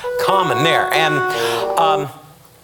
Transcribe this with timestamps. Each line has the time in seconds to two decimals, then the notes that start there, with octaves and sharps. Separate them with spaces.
0.04 B4
0.28 F#4
0.95 F#4
1.34 A#2
1.60 G3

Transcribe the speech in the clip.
common there, and. Um,